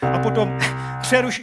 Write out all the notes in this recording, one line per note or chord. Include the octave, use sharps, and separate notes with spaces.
C2